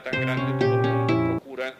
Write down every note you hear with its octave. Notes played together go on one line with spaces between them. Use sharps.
C3 C5
C#4
A#2 G4
C#4
F2 E4